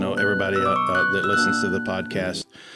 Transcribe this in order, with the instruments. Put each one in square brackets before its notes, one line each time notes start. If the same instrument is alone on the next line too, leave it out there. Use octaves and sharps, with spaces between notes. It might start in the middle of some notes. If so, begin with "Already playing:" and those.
Already playing: [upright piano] B2 G3 A#3 D4
[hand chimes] F#6
[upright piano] B2 F#3 B3 [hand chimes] E6
[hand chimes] D6
C#6
F#6
E6
[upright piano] A#2 A#3 D4 F#4 A#4 [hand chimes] F#6
[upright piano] E2 C#3 E3 G3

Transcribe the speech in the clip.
know everybody uh, uh, that listens to the podcast